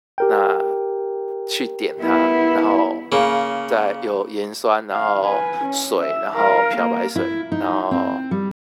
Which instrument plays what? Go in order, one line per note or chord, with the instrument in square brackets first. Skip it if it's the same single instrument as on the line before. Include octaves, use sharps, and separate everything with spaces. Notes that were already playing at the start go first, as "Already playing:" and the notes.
[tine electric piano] G4 A#4 G5
[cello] B3 E4
[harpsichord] C#3 A#3
[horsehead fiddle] F5
B4 G#5
C#4
E5
A#4 F5
A#3
[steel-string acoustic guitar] E4
D#4
C4
G3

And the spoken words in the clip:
那去点它，然后再有盐酸，然后水，然后漂白水，然后。